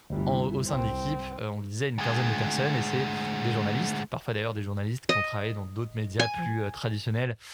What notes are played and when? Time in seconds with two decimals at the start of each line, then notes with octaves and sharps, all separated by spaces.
0.10 G1 D2 E3 G3
0.68 C2 C4
1.98 D2 G#3
5.09 D#5
6.20 G#5